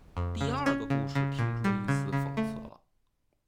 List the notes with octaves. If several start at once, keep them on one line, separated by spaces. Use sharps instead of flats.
F2
C#3
C#4
C#3
C#3
A#2
G3
C#3
C#3
A3